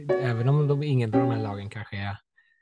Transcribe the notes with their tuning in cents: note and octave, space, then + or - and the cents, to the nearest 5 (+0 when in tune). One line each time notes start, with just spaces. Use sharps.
F#4 +0 C#5 +40
C#4 +0 G4 +0